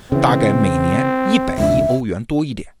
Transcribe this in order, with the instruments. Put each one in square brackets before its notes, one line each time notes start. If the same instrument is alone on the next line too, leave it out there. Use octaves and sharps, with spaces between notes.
[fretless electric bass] C#3 E3 [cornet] C4
[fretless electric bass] E1 C#2 D4 [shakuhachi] E5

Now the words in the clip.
大概每年一百亿欧元多一点。